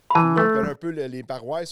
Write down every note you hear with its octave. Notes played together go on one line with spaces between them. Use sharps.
B5
E3 A5
A3